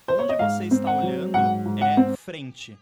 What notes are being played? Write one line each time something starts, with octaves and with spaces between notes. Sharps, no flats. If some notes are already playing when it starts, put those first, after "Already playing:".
C5
C#5
D#5
G#2 F5
C4
F#5
F#3
G#2 F#5
G#2
F#5
C4